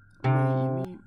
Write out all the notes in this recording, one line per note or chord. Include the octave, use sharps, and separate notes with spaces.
C3